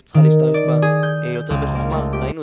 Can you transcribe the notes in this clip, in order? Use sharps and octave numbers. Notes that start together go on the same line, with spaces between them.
D#3
D5
G#4
G6
G6
C#2
A#3
A3
G4